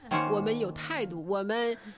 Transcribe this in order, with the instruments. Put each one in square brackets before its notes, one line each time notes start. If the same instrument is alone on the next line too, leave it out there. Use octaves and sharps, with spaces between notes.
[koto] D#3 A#3 C#4 C5 C#5 F#5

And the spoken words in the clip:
我们有态度，我们